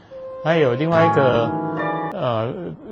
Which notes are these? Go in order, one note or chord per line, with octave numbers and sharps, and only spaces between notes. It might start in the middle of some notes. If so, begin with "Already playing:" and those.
C5
A2 D#3 F#3 C#4 G#5
E3
C#3 D5